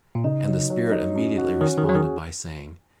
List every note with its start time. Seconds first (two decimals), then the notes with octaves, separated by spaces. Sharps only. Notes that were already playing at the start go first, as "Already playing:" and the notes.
0.15 A#2
0.24 C#3 D#4
0.47 F#3
0.70 F#3
0.92 D#4
1.15 F#2
1.38 F#4
1.60 D#3 C#4
1.78 D#3
1.84 F#3 G#4
1.95 D#3